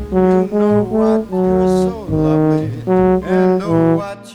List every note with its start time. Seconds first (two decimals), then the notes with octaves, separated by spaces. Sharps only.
0.13 F#3
0.53 G#3
0.92 A3
1.32 F#3
2.10 D#3
2.88 F#3
3.28 F#3
3.67 E3